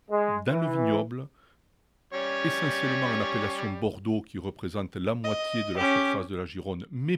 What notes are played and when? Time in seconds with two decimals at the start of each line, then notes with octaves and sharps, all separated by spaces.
0.11 G#3
0.50 E3
2.13 G3 C#4 C#5
5.24 D#5
5.77 C#4 G4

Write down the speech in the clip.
dans le vignoble, essentiellement en appellation Bordeaux, qui représente la moitié de la surface de la Gironde, mais